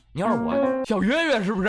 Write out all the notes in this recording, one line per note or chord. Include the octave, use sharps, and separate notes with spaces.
A#3
C#4
C4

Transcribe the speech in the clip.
你要是我小岳岳是不是？